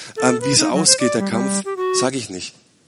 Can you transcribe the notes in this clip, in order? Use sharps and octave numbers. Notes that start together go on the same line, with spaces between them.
A4
B4
D#4
F#3
C5
D5
G3
G3
G4
F#4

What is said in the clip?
ähm, wie es ausgeht, der Kampf? Sage ich nicht.